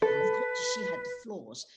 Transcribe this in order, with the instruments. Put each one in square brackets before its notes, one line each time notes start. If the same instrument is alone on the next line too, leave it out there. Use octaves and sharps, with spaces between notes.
[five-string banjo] A4 [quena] B4